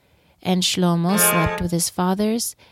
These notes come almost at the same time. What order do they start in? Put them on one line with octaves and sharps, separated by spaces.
A3 F3 G#3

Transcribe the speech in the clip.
And Shlomo slept with his fathers,